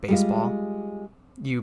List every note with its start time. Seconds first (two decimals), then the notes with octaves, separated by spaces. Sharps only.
0.08 G3 G#3 F4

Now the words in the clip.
baseball. You